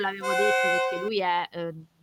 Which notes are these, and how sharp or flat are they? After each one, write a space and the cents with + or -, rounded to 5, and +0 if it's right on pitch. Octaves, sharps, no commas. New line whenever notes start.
C5 +0 F#5 +25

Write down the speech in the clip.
l'avevo detto perché lui è uh,